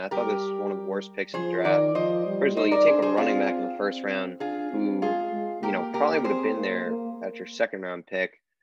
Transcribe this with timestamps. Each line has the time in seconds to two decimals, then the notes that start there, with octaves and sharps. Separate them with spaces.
0.11 G3 G4 A#4
1.34 F3 G#4 C5
1.65 D#3 A#4 D5
1.95 F3 C5 D#5
2.26 G3
2.56 D#4 C5 D#5
2.71 A#4 D5
2.87 D4 G#4 C5
3.02 G#4 C5
3.17 C4 F4 G#4
3.79 C4
4.40 D4 F4 G#4
4.71 C4
5.02 G#3 F4 G#4
5.33 G#3
5.63 A#3 G4 A#4
5.94 G4 A#4
6.13 A#4
6.24 C4 G#4 C5
6.55 A#3
6.86 A#3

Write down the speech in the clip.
I thought this was one of the worst picks in the draft. First of all, you take a running back in the first round who, you know, probably would have been there at your second round pick.